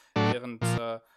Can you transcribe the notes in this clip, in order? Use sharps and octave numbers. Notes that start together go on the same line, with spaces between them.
A2 F#3 A3 D4
A#2 F3